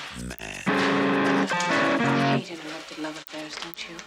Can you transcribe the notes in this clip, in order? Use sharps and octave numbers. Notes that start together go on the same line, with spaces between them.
G3 C#4 G#4 A4 C5
C5 A5
C#4 E4 B4 C#5 D5
C#3 A#3